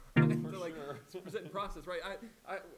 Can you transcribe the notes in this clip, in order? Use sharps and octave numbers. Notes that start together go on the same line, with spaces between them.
C3 D#3 A#3 F4